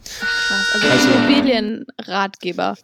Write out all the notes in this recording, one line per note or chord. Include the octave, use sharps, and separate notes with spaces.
A#4 F#6
G#3 B3 D4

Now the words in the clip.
Ach, krass. Also, Also- Immobilienratgeber.